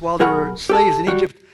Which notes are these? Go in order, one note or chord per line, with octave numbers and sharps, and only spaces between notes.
B1 G#4 A#4 F#5 B5
G4 A4 A5
G3 F#4